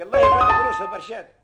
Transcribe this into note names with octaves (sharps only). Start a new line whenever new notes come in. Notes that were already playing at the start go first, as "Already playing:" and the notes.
C#5
C6
F#5
D#6
A5